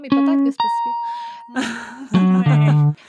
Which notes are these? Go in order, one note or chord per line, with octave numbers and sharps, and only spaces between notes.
C#4
A#5
F#3
D3